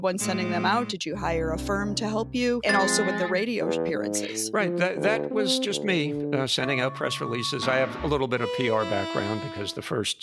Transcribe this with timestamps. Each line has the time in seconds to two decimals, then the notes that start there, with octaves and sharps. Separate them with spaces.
0.19 A2 G#3 A3
1.10 C2 C3 D4
2.69 F3 G#3 C4 A6
3.61 E2
3.93 G#2
4.28 A2
4.60 F3
4.96 D2
5.30 C4
5.69 D2
6.03 D3
6.61 C#3 E4 C#6 D6 A6
7.62 A1 B2 D3 D6 F6 G6
7.99 C#2
8.38 B4
8.79 E4